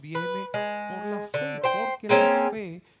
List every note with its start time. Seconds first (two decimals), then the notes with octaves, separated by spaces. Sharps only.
0.15 B4
0.54 G#3
1.34 D3
1.63 C5 G5
2.09 G#3 A#3 C4 C#4